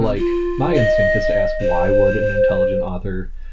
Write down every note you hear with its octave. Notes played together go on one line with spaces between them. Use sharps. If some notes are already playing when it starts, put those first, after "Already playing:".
F4
D#5
C5